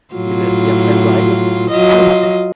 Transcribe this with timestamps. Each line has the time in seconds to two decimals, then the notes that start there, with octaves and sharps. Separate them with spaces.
0.14 A2 F#3 F4
1.71 F#3 F4 D#5